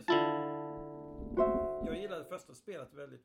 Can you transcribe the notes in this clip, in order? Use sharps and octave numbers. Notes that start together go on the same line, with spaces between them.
D3 E4 F4 A5
F#4 C5 E5